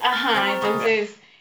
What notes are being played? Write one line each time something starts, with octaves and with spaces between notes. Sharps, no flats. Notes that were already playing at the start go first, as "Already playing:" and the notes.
F6 A6
C4 F4 G4
A#5 C#6
B3 D#4 G#4 C#6 D#6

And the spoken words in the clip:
Ajá, entonces